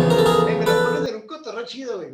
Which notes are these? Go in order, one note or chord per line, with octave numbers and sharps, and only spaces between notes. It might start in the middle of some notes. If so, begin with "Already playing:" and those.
Already playing: E2 C#3 F3
A#4
A4
G#4 A#4
A4 B4